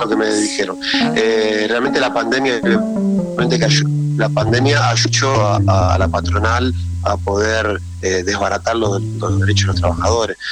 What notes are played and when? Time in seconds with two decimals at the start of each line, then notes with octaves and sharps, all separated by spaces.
0.12 C#4
0.94 C#4
1.01 A#3
1.87 C#4
2.63 G3
2.75 A3
2.96 G3
3.19 F3
3.41 E3
3.62 D3
4.42 A2
4.49 A#2
5.36 A2
5.58 G2
5.81 F2
6.02 E2
6.24 F2
8.85 A2
9.29 G2
9.73 F2
9.86 E2
9.98 F2